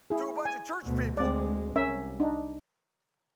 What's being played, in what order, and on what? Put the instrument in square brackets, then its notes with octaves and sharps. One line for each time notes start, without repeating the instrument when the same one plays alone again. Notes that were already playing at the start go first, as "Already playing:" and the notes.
[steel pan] E4 G#4
G#5
[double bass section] D2 B2
[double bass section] D2 G#3 [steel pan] C4 D5
[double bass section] C2 [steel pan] C#4 A#4 E5
[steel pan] D4 D#4